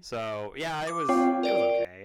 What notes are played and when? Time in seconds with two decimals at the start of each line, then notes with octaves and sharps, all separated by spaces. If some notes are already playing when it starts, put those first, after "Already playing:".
0.87 D6
1.09 C4 F4 C#5 G5
1.43 A#4 D5 D7